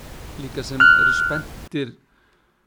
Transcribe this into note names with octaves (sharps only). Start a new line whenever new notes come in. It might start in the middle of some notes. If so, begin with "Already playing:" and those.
F6 F#6